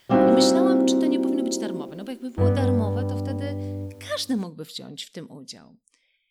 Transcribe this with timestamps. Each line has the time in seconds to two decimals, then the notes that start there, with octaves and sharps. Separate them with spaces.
0.09 G3 A#3 C4 D#4 E4 F#4
2.38 G2 B3